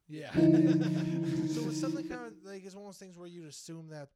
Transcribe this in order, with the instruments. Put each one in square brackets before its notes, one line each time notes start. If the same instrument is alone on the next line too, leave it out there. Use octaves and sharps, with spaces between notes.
[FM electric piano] D3 F3 D#4 E4